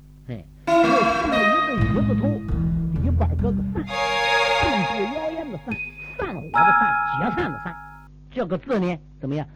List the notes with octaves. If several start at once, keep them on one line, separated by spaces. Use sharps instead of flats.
E4
A3
D#5
A2 G#3
D3 E3
E1
G3
A#4 C#5 F5 G#5 D#6
D#7
G#5 A#5 E6 F6 G#6 D#7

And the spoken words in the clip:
哎，是下雨的雨字头。底板搁个散，散布谣言的散，散伙的散，解散的散。这个字呢，怎么样？